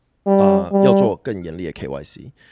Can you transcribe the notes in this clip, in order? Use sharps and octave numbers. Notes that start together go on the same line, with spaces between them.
G3
G3